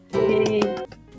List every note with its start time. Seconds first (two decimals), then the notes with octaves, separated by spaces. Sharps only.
0.13 A2 C3 E4 G4 A#4
0.59 F#4 C5 F#5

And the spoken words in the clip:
えー、